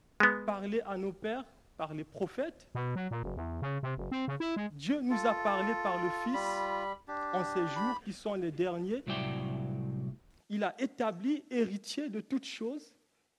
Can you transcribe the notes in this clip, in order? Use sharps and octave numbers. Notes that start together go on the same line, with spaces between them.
G#3 B3
B2
F#3
A#2
F#1
E2
C#3
C3
F#1
C4
C#3
E4
G#3
F4 A4
G3 B5
D4 G4
B5
C2 A2 F#3 E4 D5 G5